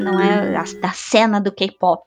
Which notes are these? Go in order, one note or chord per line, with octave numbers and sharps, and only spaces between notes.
F#4
F#3
F4
G#4
G3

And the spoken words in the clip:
Não é a- da cena do K-pop.